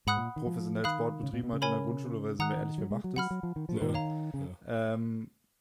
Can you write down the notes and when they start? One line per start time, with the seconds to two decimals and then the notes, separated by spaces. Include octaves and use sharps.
0.07 G#2 F#5 B5 D#6 F#6
0.17 A#2
0.36 D#3
0.46 F3
0.84 D#3 F5 B5 D#6 F#6
1.23 C#3
1.33 A#2
1.43 B2
1.53 C#3
1.62 A#4 C#5 G#5 B5
2.39 D#3 F#5 A#5 D#6 F#6
2.78 F#3
2.91 G#3
3.04 F#3
3.16 F#3 F#5 B5 F6
3.31 F#3
3.43 F3
3.56 D#3
3.69 F3
3.82 D#3
3.94 C#5 F5 A#5
4.34 C#3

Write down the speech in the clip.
professionell Sport betrieben hat in der Grundschule, weil sind wir ehrlich, wer macht das? So. Ja, ja. Ähm,